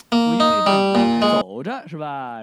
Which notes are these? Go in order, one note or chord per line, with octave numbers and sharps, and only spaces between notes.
A#3
D#4
G3
A#2
G#3